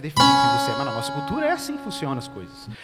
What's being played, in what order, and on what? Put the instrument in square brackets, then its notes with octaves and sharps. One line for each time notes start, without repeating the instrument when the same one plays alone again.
[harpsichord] C#4 B5